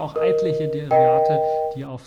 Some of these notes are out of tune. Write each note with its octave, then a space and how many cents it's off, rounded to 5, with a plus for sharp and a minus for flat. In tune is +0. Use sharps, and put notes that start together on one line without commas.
A#4 +5 D#5 +0
A#4 +15 D#5 +0 G5 +0